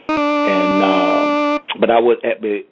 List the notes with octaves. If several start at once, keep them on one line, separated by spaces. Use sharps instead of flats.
D#4
D4